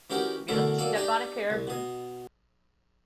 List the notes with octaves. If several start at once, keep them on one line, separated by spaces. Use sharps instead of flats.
E3 C#4 D#4 F#4 G4 A#4
B2 D3 E3 A3 E4 A#4
F#3 A#3 A4 D5
D4 D#4 G4 D5 A#5
C2
B2 D#5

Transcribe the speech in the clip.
get a step out of character.